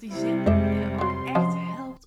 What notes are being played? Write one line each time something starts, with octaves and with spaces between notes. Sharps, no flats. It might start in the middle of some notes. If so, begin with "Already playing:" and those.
C3 G3 E4
F2 G#3 G4 D#5 E5
F3 F#3 C6
F3 C#4 F#4 D#5